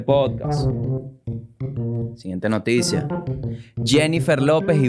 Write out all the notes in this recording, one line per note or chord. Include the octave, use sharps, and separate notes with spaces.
C3
A#2
D3
C3
A#2
C3
A#2
C3
A#2
F3
F3
D3
F3
C3
A#2
A#2
C3
C3
D3
G3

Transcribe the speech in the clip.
podcast. Siguiente noticia. Jennifer López y